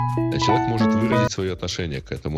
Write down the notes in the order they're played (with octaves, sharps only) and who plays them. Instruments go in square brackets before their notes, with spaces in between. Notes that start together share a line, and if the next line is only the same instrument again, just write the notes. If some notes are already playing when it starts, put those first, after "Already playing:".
Already playing: [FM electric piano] B2 [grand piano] G#5 B5
[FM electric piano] E4
[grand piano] B5
[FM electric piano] E4 [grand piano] F#5 A5
[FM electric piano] A3 [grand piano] A4 C#5
[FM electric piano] B2 [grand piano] B4 D#5